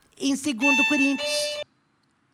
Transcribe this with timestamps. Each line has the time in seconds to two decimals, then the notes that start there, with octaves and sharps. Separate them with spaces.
0.60 A5
1.18 D5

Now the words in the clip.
em 2 Coríntios.